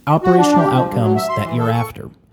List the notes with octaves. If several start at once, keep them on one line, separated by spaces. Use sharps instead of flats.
F#4
D4
G4
F3
G2
F#3
E5
C6
E3
A4
C#6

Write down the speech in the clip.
operational outcomes that you're after.